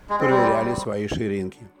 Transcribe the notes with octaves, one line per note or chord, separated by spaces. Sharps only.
G#3
C4
G3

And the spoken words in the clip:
проверяли свои ширинки.